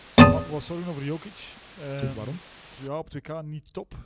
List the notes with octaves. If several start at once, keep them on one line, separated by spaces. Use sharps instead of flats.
E2 C4 A5 D#6